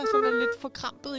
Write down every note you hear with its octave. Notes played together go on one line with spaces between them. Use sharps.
A4
G#4
A4
A#4